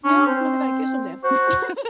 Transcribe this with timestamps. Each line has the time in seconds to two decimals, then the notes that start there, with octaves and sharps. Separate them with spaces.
0.04 C#4 D4
0.26 C4 C5
1.24 F#4 C5